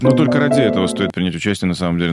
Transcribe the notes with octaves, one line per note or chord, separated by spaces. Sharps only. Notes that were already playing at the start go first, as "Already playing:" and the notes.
B2 C5
D5
A3 E5